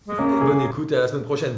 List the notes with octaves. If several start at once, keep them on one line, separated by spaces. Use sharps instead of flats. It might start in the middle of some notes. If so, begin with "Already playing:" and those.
G#3
A#3 C#4
G#4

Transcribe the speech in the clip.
Et bonne écoute et à la semaine prochaine.